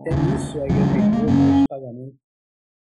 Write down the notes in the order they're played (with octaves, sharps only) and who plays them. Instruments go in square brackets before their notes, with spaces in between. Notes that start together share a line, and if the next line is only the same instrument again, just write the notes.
[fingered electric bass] D#2 C#3
D#2 F3
C#3 F#3
F3
F#3
G#3
A#3
F#2 C#3 C#4